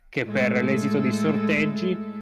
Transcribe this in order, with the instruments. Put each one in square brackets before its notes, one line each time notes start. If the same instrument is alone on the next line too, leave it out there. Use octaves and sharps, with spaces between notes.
[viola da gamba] A2 G#3 A4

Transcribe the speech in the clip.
che per l'esito dei sorteggi,